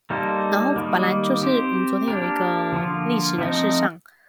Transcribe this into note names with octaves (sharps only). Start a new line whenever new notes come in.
G3 A#3 D#4 A4 C5
D#3 G3 A#3
C4 G4 C5
A#3 D4 G4 A#4
D3 F3 A#3 F4
F3 A3 C4 D#4